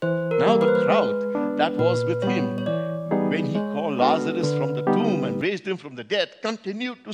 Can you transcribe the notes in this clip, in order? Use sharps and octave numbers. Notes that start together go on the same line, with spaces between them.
E3 C5
A#4
G3 A#3
B4
C5
B4
G#3
B3 D4
A#2 B4
G3 B3 C#5
C#5
E3 D5
G3 B3 D#4 G#4
G#3 C#5
B3 D4 F#4 A4 B4
D3 B4
G3 B3 D#4 G4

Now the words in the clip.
Now, the crowd that was with him when he called Lazarus from the tomb and raised him from the dead continued to